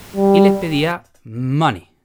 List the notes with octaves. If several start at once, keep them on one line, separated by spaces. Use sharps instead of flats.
G3